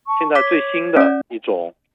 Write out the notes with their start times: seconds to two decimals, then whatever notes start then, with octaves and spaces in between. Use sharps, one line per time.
0.08 A5 C#6
0.35 C#5 D6 B6
0.96 C#4 D5